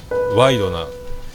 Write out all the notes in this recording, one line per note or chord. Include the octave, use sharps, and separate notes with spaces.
B4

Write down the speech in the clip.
ワイドな